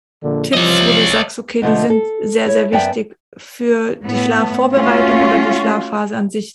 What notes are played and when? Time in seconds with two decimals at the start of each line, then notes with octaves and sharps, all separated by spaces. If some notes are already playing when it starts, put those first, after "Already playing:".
0.22 A#1 A#2 D3
0.53 C2 E3 F3 C#5 D#5
1.62 B2 D3 F3 A3
1.90 A4
2.46 E4 C#5
2.72 F#2 B3 D5 E5 G5 A5
4.03 A2 B3
4.73 A3 C#4 F4 F#4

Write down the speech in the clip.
Tipps, wo du sagst, okay, die sind sehr, sehr wichtig für die Schlafvorbereitung oder die Schlafphase an sich?